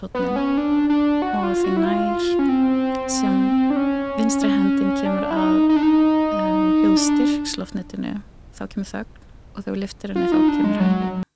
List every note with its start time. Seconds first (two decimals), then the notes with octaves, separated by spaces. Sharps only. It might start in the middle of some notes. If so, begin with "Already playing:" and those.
0.14 B3
0.36 C#4
0.57 D4
0.90 D4
1.22 F#4
1.43 F4
1.64 F#4
1.77 E4
1.85 F4
2.39 C#4
2.49 C4
3.70 D4
3.76 C#4
4.41 C#4
5.05 D4
5.31 E4
5.36 D#4
5.69 D#4
5.76 D4
5.83 D#4
6.97 D4
10.16 F4
10.32 D#4
10.48 D4
10.64 G#3
10.80 F#3